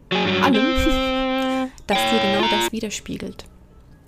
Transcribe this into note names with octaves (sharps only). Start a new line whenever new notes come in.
F#3 G#4
G2 F#3
C4
C#5 G5
F4 A#5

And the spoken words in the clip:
allem, das dir genau das widerspiegelt.